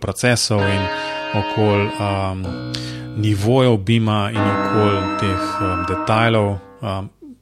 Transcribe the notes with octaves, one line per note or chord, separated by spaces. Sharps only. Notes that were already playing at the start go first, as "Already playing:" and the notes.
C#3 D#4 A#5 G6
B1
G2 C3 D#4 E6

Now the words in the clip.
procesov in okoli um, nivojev BIM-a in okoli teh um, detajlov. Um,